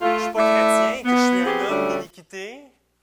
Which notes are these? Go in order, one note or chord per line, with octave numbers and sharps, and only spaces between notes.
A3 F4
A3 E4 D5 E5
B3
B3 C4 G4 G#4
D2 G3 A3 C#4 D4